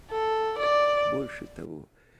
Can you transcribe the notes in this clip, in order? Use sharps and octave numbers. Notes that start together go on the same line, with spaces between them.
A4
D5